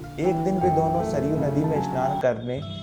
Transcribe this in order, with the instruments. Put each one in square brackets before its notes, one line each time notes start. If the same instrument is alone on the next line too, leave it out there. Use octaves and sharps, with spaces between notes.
[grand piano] E3 [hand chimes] G5
[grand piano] F#2 [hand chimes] G5
[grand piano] A3
C#3
[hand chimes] A5
[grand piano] F#3 [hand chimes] G#5
[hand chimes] G5